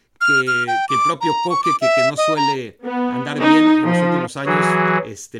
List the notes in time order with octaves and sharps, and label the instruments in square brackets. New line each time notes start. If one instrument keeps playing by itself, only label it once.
[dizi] F6
F6
G5
D6
A#5
C#6
D6
E5
D#5
A#5
[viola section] B3
D#4
F3
[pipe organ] E3 F#3 F#4 G#4